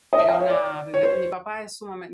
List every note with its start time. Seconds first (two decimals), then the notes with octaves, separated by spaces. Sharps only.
0.13 D#5
0.18 E5
0.29 F5
0.40 C#5
0.50 D5
0.94 C#5
1.03 C5